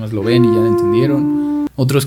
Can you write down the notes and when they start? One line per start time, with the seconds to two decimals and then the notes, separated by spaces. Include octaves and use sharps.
0.23 F4
1.06 D4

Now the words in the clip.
más lo ven y ya lo entendieron. Otros